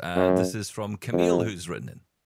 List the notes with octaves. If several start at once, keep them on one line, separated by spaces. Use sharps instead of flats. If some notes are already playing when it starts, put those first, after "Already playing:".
F#2
F2